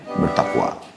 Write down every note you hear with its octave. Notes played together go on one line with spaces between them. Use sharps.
B3 D4 G4 D#5
E5
G5
F#5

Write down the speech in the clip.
bertakwa.